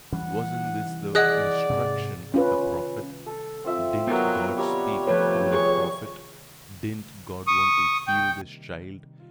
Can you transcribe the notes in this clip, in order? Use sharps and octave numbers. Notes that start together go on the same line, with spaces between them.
E3 G3 C#4 F#5
G#4 D5 D#5 F#5 D#6 F#6
G#2 C3
C#4 F4 B4
A4
C4 F4 E5
F#3 B3 A#4
G3 C#5 D5 A#5
F3 A3 G4 B4 C#5
G#4 C#6
C#6 D#6
G5